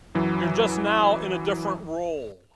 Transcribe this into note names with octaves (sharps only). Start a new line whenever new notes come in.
F#2 E3 F#3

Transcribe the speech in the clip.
You're just now in a different role.